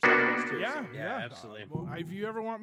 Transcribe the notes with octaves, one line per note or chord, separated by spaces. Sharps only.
A#3 B3 D4 F#4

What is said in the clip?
stuff with us too. Yeah, So- Yeah, yeah, absolutely. Uh, well, if you ever want